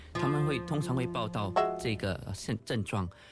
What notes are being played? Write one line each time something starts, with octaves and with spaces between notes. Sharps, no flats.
F3
G#3 F#4 E5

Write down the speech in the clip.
他们会通常会报道这个呃症症状，